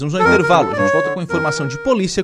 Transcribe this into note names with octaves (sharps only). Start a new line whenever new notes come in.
A4
F2 A#4
A#4
C#3 E3
A4
D5
G2 C#5
D3
F2 A#4
E3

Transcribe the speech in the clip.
vamos ao intervalo. A gente volta com informação de polícia